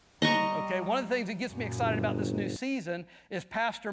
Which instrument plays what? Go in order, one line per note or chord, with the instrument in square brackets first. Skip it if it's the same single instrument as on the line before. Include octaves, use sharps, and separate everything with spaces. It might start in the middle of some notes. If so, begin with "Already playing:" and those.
[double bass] G3 [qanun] D#5 A#5 C#6
[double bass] F#2 A#2
[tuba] G1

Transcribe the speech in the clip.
Okay, one of the things that gets me excited about this new season is Pastor